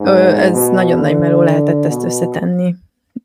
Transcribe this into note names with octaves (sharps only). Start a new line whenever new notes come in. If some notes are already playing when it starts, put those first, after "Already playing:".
Already playing: G#2
B2
D3
B2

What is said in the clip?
Ez nagyon nagy meló lehetett ezt összetenni,